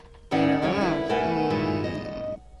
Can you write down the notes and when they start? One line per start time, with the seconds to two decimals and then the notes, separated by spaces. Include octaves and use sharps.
0.31 D2 A2 C#4 D5 F#5
0.62 D#2 D3 G3 C#4 C#5
0.81 E4 B4
1.09 B2 A3 A#4 B4 F#5 G#5
1.50 G2 A#2 E3 G#3
1.84 D#5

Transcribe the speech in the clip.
Pero vamos, mmm,